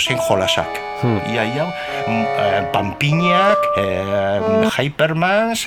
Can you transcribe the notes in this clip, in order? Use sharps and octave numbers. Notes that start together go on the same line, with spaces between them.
E4
G#4 D5 F#5
C#3
D#4
D5
A3